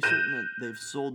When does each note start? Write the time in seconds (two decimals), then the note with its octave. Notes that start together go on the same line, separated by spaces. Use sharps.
0.03 F#6 G6 A#6 D#7 E7